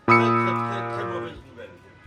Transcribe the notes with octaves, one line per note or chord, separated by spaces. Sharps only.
A#2 B5 D#6 E6 C#7